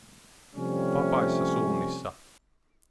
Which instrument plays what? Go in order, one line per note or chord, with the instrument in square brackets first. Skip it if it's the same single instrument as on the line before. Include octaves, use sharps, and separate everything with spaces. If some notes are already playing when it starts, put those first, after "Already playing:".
[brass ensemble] C3 F3 G3 A3 C#4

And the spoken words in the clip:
vapaissa suunnissa